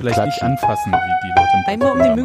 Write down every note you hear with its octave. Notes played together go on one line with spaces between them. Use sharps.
F5
G#5
F#5
G5
C#5
E5